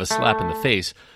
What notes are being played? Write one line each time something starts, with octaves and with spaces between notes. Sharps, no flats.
A3